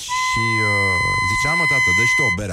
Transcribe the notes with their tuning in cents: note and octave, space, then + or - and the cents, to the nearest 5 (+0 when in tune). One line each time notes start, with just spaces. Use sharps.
C6 -45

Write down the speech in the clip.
Și uh, zicea, mă, tată, dă și tu o bere